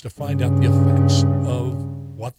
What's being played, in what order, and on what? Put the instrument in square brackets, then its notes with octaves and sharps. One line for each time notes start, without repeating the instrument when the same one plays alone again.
[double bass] G2 C#3